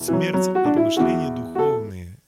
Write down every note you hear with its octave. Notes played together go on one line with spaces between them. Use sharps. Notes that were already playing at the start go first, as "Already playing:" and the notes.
Already playing: E2 B2
E3
F#3
F#3
F#4
D4
E4
E2 E3 F#4
F#4
A4